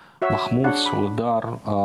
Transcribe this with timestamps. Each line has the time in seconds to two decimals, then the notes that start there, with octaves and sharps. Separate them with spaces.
0.22 F#4 C#5 E5
0.64 D4 G#4 C#5 F#5
0.86 B5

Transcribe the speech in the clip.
Бахмут, Солидар,